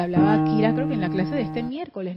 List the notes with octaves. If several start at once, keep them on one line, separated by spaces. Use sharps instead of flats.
D#3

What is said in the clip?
hablaba Kira, creo que en la clase de este miércoles,